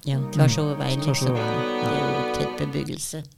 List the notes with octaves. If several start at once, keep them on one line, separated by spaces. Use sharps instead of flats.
G3 A#3 D#4 C#5 G5
B3 F#4 A4 D5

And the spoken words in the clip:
Ja, tvers over veien, Tvers over liksom. veien, ja. Det er jo tett bebyggelse